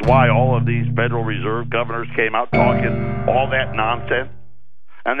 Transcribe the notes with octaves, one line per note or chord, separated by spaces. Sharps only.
A#2 D3
C#2 A#2 G3 E5 F5 C#7